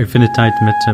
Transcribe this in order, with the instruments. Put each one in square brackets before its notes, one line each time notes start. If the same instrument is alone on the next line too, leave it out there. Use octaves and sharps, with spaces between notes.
[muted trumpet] G#5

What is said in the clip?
affiniteit met, eh,